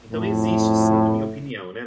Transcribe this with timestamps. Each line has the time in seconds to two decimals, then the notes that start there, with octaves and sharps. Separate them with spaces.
0.10 F2 A2